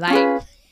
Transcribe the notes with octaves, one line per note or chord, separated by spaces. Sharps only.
C#4 F4 G#4 B4